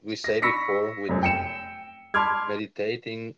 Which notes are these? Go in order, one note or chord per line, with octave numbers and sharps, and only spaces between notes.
A#6
B5 C#6 E6 A#6 B6 C#7
F1 F#2
G5 C#7 E7
A5 B5 C6 D6 F6 G#6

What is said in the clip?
we say before with meditating.